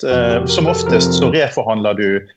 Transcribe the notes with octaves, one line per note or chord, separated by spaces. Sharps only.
F2 C3 F3 F#4
G4
A#4
A4
F2 C3 F3 A#4